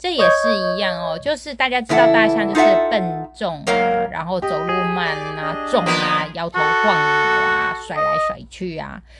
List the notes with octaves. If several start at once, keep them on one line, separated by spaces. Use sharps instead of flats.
C#5 D#5 C#6 G6 G#6
C#3 E3 E4 A4 F#5
D#4 F4 A4 E5 F#5
G#2 F#3 A#3 A#4 C#5 F5
G4 D#5
G#4
D5 D6
D4 D#5
F3 A#3 B3
F#4 A4
D#5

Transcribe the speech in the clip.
这也是一样哦，就是大家知道大象就是笨重啊，然后走路慢啊，重啊，摇头晃脑啊，甩来甩去啊，